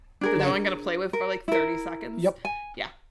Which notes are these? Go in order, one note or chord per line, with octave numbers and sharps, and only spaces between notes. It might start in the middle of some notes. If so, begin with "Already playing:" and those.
D4 G#4 A#4
A#4
E4 A#4
G#5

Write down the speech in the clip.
That no one gonna play with for like thirty seconds. Yep. Yeah,